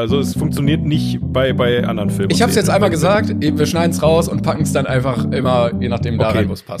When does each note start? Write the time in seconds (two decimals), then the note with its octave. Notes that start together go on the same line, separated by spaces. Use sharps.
0.08 F#2 F#3 B3
0.36 E2 C3 F#3 B3
0.64 E2 C3 E3 A3
0.93 B1 B2 F#3 B3
1.21 E1 E2 C3
1.48 F#2 D3 G3
1.77 A1 A2 F#3 A3
2.05 A1 A2 E3 G3
2.33 F#2 D3 F#3 C4
2.62 B1 A2 E3 G3
2.90 F#1 F#2 E3
3.18 G2 F#3 A3 D4
3.46 F#2 F#3 B3 D4
3.75 G2 F#3 C4
4.02 E1 E2 D3 G3
4.31 A1 A2 G3
4.59 F#2 D3 G3 C4
4.88 E1 D2 C3
5.16 F#2 D3 A3
5.44 G2 E3 G3
5.72 F#1 F#2 D3 G3
6.00 F#1 F#2 D3
6.29 F#1 F#2 F#3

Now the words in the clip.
Also es funktioniert nicht bei, bei anderen Filmen. Ich habe es jetzt einmal gesagt, wir schneiden es raus und packen es dann einfach immer, je nachdem, da okay. rein, wo es passt.